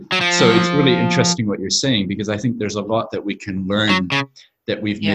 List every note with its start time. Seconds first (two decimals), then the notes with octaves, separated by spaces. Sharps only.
0.12 F#3
0.21 F3
3.89 F#3
4.12 C#3